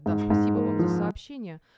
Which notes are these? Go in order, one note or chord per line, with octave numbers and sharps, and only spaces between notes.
G#2
G#2
A#3
F3